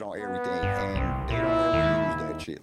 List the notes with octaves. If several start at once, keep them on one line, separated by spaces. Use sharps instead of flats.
B3
G2
C2 C4
A#2 E4
D#2